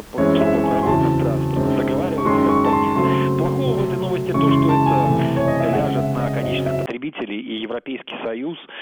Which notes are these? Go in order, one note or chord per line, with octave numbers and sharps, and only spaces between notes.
F#2 E3 G#3 C4 C#5
E5
G#5
C6
E2 C#3 F#3 C4 A5
F#2 D#3 G#3 C4
C#6
F#2 D#3 G#3 C6
C#6
A5
C6
C#3 F#3 A3 C4 C6
C3 F#3 A3 C4
F#2 C#3 E3 G#3 C#6
C6
A5
G#5
C3 E3 A3
C#5
D#5
E5
C#3 G#3 C4 F#5
E5
D#5
F#2 C#3 F#3 C4 D#5
E5